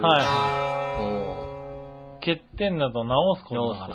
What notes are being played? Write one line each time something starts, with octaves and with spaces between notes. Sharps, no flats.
C#3 C4